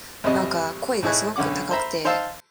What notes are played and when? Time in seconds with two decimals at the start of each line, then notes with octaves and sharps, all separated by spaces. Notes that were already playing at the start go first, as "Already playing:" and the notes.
0.24 G#1 F2 C3 G3 D#5
1.03 A2 D#4 E4 G#4 C#6 F#6
1.36 B1 D3 C#4 F#5 D6
1.71 C5 E5 A#5 B5
2.05 D#4 C5 F5 A5 E6